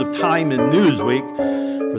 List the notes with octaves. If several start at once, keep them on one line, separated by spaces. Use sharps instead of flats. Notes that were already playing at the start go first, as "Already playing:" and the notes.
Already playing: D4
G4 B4 D#5
D4 F4 A4 C#5
G#4 C#5 F#5 A#5 C#6
C#4 C5 D#5 F#5
A4 D5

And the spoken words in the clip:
of Time and Newsweek, for